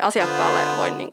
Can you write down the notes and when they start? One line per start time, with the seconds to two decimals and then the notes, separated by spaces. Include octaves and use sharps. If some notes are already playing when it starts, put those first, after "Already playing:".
0.20 D3 B3 F4 C5